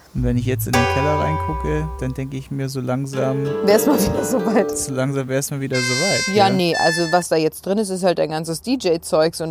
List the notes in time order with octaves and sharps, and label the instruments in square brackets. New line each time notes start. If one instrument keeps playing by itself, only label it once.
[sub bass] A1
A2
[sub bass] F2 [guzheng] G4 B4 C#5
[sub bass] B1
[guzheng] G#3 A3
G2 D4 E4
G3 A#3 C4 D#4 F4 G#4
G#2 C4
D3 B4
G4
[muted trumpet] C5
A5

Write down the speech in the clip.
Und wenn ich jetzt in den Keller reingucke, dann denke ich mir so langsam. Wäre es mal wieder soweit. So langsam wäre es mal wieder soweit. Ja, ja, nee, also was da jetzt drin ist, ist halt ein ganzes DJ-Zeugs und